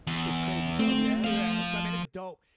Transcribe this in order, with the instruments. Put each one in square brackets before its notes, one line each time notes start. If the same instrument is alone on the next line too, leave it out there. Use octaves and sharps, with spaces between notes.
[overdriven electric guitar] E2
[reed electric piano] A3 [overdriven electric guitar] C4
[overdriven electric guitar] F3 F5